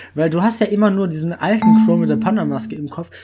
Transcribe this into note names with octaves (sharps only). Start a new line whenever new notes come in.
A3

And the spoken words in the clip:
Weil du hast ja immer nur diesen alten Crow mit der Panda-Maske im Kopf.